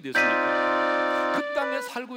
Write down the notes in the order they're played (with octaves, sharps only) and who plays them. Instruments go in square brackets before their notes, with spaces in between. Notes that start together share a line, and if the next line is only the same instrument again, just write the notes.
[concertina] C4 D#4 F4 [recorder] D5 [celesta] G6 B6 D#7
[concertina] B4